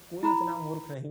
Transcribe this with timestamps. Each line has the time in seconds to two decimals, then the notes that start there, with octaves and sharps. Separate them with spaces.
0.23 E4 A#5 B5